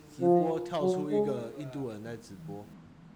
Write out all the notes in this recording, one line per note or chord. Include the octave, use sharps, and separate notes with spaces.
F3
F#3
G#3